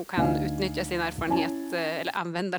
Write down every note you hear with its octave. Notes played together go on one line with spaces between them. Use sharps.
D2 D#4 D#5 F5 G#5
C#4 E4 C#5 G#5 A5